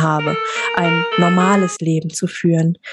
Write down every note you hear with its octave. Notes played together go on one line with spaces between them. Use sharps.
A#4
A4
A#4
A#4
A4
G#4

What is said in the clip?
habe, ein normales Leben zu führen.